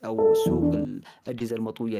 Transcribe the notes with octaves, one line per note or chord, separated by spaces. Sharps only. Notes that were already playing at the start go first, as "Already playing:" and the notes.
A4
E2
D4